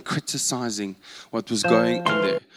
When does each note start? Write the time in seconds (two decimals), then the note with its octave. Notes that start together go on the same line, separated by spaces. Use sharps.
1.64 F3 C5
2.06 E3 G#3 A3 C6 F6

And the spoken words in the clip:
criticizing what was going on there,